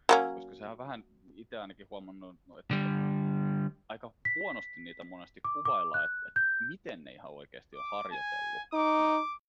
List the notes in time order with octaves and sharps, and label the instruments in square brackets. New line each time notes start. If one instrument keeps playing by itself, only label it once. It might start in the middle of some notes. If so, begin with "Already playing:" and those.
[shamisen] F#3 A#3 C#4
[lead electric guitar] D3 G3
[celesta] B6
D6
D6
F#6
G6
[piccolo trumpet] D6
G#5
[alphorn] D#4 [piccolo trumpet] D6